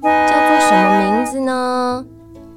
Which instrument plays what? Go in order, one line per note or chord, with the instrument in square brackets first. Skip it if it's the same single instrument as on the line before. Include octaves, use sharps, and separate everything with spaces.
[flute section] D#4 B4 G#5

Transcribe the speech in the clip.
叫做什么名字呢？